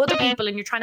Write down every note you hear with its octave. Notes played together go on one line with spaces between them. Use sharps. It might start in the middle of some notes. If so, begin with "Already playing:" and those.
F4
D#5
B3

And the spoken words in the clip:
other people and you're trying